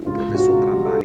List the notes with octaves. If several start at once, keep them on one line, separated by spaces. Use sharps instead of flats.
C#2 F4
B2
F#4
C#2
G3
A4